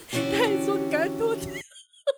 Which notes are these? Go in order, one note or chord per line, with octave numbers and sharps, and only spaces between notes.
D3 E3 C#4 F#4 G4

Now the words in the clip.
他还说你赶快脱掉，